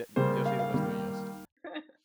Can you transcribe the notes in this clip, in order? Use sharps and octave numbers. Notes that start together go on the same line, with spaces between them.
C#3 G3 A#3 C5
F5
F5
D#3 G3 A#3